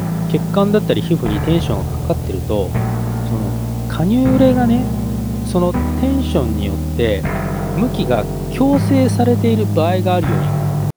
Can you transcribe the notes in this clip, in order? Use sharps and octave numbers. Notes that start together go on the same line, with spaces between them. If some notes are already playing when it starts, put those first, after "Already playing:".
Already playing: A#1 A2 E3 G3
E1 D2 D3
A#1 A#2 F#3 A3
C2 A#2 F3 G#3
D#2 D#3 G3 B3
F#1 F#2 D#3 G3
G#2 E3 G3
G#1 G2 D3 F#3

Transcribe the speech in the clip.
血管だったり皮膚にテンションがかかってると、その加入れがね、そのテンションによって向きが強制されている場合があるように